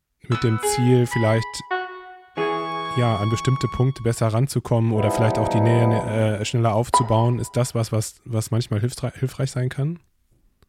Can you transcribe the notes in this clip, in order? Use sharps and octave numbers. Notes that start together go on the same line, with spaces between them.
B3 E6
G#4
B5
F#4
E3 G#4 C#6
F3 G3 B3 D#4 E4
B5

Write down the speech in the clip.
mit dem Ziel, vielleicht ja, an bestimmte Punkte besser ranzukommen oder vielleicht auch die Nähe äh, schneller aufzubauen, ist das was, was, was manchmal hilfreich, sein kann?